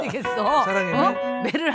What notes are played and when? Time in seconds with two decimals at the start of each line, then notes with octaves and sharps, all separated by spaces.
0.25 F#4 B4
0.47 D5
0.70 B4 C#5
0.93 B3 C#5
1.15 B3 C#5